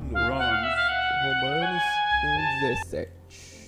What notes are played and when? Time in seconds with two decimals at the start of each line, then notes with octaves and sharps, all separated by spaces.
0.14 F5
0.38 F#5
0.51 F5
0.63 E5
0.76 F5
0.88 F#5
1.62 G#5
2.37 A5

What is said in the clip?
novo. Romans, Romanos 1,17.